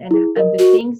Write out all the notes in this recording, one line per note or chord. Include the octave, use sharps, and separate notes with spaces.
E4 G#4
A#4 D#5
F#4